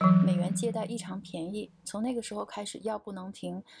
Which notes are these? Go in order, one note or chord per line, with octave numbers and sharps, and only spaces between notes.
E3 F#3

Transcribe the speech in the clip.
美元借贷异常便宜，从那个时候开始药不能停，